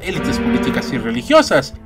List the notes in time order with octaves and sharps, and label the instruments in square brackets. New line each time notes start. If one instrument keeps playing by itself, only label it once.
[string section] F#3 G3 A#3 B3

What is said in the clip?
élites políticas y religiosas.